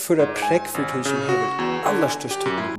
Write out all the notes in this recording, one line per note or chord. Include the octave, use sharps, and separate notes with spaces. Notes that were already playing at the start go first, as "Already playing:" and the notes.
G#2
G#5
G#1
C#3
F#4
E2
D3
G#5
G4
F#2
E4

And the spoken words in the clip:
føra prekk for tog som hever allerstøst tutning i